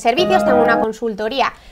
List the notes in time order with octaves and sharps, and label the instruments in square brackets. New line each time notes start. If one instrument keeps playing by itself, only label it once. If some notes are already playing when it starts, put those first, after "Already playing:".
[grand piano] G#3 [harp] D#5
[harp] F5
[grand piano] B3 D#4 [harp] G5
[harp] G#5